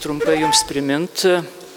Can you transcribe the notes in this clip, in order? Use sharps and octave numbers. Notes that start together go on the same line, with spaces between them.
A#4
D5
C#5
G5
A5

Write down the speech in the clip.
trumpai jums priminti